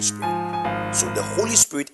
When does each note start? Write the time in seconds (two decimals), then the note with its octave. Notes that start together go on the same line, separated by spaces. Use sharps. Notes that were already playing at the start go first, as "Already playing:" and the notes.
Already playing: G#2
0.22 F3 G#5
0.53 G#5
0.64 G#1 F5
1.06 G#1